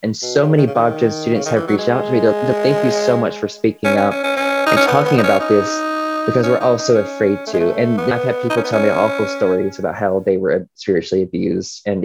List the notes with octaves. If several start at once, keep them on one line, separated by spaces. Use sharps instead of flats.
B2
C#3
D#3
C#3
D#3
C#3
D#3
E3
F#3
G#3
C#4
C#4
C#4
C#4
C#4
D#4
C#4
B3
B3
D#4
C#4
D#4
C#4
D#4
D#4
C#4
A3
G#3
A3
B3
D#4
C#4
B3
C#4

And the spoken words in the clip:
And so many Bob Jones students have reached out to me to, to thank you so much for speaking up and talking about this because we're all so afraid to. And I've had people tell me awful stories about how they were spiritually abused and